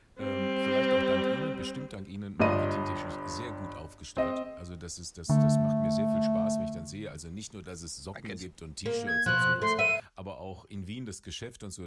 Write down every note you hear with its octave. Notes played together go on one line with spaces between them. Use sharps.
G3 C4
G1 G2 F4 D5 D#5 D#7
C4 D#5
D3 A3
A#3
G#6
B2 F3 F#6
A3 C6
B4 E5 D#7